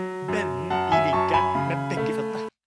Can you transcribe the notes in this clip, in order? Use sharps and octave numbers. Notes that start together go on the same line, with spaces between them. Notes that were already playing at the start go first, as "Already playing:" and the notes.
Already playing: F#3
F#2
F#2 F#5 A5
E5 G#5
F#2 A5 C#6
G#5 B5
C#3
A3